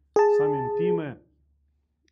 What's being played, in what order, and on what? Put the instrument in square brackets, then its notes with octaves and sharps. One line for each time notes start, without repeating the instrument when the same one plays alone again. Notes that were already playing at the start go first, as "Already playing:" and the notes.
[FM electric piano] G#4 A5